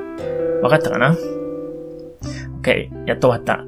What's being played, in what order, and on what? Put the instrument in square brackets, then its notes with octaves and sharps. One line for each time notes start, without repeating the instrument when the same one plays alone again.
[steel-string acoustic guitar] D#3 F3 B3